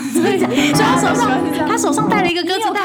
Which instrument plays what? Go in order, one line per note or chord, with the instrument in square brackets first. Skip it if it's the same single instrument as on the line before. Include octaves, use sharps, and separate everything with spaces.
[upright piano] B2
[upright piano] C3 [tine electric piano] A3
[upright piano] B2
[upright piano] D3 [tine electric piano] C4
[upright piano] E3
[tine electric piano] C4
C4
E4
[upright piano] D3 [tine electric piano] E4
[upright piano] E3
F#3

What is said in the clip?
所以他手上他手上戴了一个鸽你有子蛋。